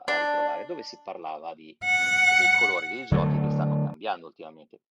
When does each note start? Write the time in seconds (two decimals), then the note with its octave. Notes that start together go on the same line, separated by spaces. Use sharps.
0.08 D4
1.85 F#5
3.12 D3 F#3 A3